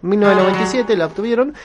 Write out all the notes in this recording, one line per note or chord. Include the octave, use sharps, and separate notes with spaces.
G#3
G3
F#3